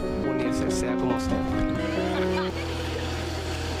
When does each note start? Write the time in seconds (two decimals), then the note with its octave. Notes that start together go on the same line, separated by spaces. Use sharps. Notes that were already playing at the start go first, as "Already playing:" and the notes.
0.02 F#3
0.24 D#4
0.45 C4
0.67 F#3
0.89 C4
1.10 C4
1.31 C4
1.53 D#4
1.75 D#4
1.96 F#3
2.18 F#3